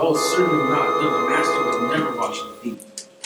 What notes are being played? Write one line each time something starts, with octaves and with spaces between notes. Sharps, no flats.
C#2 E3 A4 C6 D6 D#6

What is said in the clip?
Oh, certainly not. No, the master would never wash the feet.